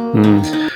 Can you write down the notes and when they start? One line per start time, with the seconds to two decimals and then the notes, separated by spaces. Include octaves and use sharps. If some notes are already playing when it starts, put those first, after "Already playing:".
Already playing: A#3 F#4
0.24 D#3 D#4
0.53 D#4